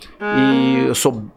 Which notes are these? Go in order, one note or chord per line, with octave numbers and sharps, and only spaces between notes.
G#3
A#3